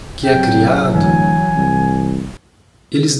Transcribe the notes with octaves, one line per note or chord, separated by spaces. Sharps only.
C3 F#3 G5
D2 E3 G#5
C2